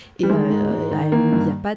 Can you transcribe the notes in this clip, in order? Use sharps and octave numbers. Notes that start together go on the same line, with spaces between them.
G3
D#3 G#3
G#2
G#2
D#3
D#3 A#3
G2